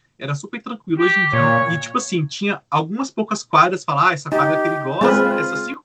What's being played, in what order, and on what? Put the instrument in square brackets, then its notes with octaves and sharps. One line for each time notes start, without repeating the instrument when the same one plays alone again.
[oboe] G4
[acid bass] A#2 [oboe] C#5
[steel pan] D#4 [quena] G4
[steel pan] G#3 C4 B4 [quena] F4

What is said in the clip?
era super tranquilo hoje em dia. E, tipo assim, tinha algumas poucas quadras, falar, ah, essa quadra é perigosa, essas cinco